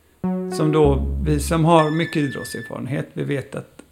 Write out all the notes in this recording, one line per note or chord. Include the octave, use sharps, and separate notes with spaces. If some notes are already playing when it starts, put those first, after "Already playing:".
F#3
F#4
C#2
A6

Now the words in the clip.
Som då, vi som har mycket idrottserfarenhet, vi vet att